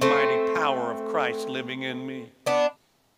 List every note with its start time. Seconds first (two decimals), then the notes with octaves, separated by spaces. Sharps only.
0.01 A3 C4
2.46 B3 D4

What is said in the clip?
mighty power of Christ living in me.